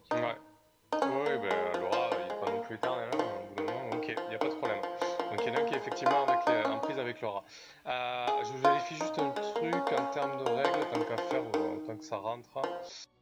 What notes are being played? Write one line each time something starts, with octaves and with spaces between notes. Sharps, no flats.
D#4
D#4
C#4
A#3
G#3
F3
F3
F3
G#3
A#3
F3
D#3
F3
D#3
F3
D#3
F3
D#3
F3
F3
F3
F3
A#3
A#3
G#3
F3
F4
G#4
F4
D#4
C#4
D#4
G#4
F4
D#4
C#4
G#3
A#3
C#4
A#3
C#4
C#4
A#3
F3
D#3
F3
D#3
F3
F3
D#3
D#3
F3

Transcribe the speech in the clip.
qu'il. Ouais. Ouais, ben Laura, il est pas non plus éternel, hein, au bout d'un moment. Ok, il y a pas de problème. Donc il y en a un qui est effectivement avec les, en prise avec Laura. Euh, je vérifie juste un truc en termes de règles, tant qu'à faire, autant que ça rentre.